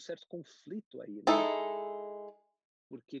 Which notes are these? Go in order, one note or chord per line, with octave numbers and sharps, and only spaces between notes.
G#3 D#4 E4 A4